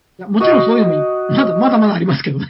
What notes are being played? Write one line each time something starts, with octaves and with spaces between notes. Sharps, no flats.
F#4 D#5